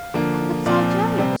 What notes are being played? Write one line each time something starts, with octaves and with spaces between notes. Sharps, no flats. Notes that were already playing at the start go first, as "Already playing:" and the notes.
Already playing: F5
D3 F3 A#3
A#2 F3 C4 D5 F5
C3 G3 C4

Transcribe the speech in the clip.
Anggap saja itu